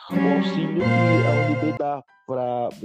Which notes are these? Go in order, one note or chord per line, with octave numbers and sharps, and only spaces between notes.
F#3 G3 C#4
A#2 C5 F5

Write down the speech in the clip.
o, auxílio que a UNB dá para